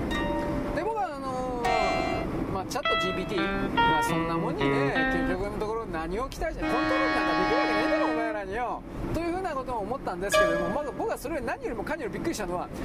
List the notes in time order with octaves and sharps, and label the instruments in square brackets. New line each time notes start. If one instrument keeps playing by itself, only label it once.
[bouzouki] D4 A#5
[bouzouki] F#4 [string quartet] E5 F5 G5
[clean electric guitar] E5
G3
A#4
E3
C#3
C4
[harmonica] C#4 F#4 G#5 [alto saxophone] D#4
[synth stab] D5 D#5 D6 G#6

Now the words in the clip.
で僕はあのー、まあ、チャット GPT、まあ、そんなもんにね結局のところ何を期待してコントロールなんかできるわけねえだろお前らによ。というふうなことを思ったんですけれどもまず僕はそれより何よりもかによりびっくりしたのは